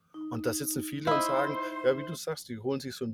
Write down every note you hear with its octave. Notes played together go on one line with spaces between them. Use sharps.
D#4
E4 C5 D#5 F5